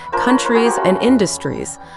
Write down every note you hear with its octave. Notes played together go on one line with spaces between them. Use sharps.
F3 A#3 D4 A#4 C5
B4 C#5
A#4 C5
F#4 G#4
F4 G4
A3 C#4 F4 F#4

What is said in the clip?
countries, and industries,